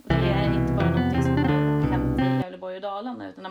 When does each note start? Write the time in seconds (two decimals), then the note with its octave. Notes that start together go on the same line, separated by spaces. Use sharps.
0.10 C2 C3 E3
0.22 F3
0.34 E3
0.45 C2 B2
0.79 F2 C3 E3
0.97 B3
1.14 E2 C4
1.18 C3
1.25 C4
1.37 D4
1.44 C4
1.48 D2 D3 D4
1.83 C2 B2
2.18 C3 C4